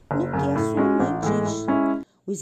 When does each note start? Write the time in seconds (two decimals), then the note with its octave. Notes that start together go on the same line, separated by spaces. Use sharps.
0.11 F#1
0.33 F#2 C#3
0.56 A2
0.77 G#3 C#4 F#4
1.00 A1
1.23 A2 E3 G#3
1.46 A2
1.68 G#3 C#4 E4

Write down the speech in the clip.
no que a sua mãe diz. Os